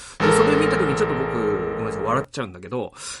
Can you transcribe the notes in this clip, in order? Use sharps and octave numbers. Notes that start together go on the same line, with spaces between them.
A1 G#3 A4 A#4